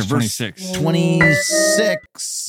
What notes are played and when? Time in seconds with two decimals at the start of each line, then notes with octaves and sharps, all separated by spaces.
0.59 F#3
1.21 D5 B6
1.50 F#3 G3 E4 D#5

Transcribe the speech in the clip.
Verse 26. 26.